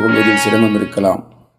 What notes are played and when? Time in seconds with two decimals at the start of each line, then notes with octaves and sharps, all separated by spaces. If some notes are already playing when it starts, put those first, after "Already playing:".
Already playing: A#4
0.09 C#4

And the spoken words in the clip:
கொள்வதில் சிரமம் இருக்கலாம்.